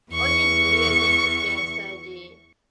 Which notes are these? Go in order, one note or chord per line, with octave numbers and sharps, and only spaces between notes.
E2 C#6